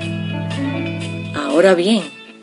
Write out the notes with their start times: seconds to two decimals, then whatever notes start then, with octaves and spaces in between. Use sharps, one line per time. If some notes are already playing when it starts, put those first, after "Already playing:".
Already playing: G#2 E3 E4
0.33 D4
0.57 C#4
0.65 D4
0.74 E4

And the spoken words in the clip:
Ahora bien,